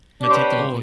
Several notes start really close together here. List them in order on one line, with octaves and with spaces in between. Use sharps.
D4 G4 C#5 C4 B4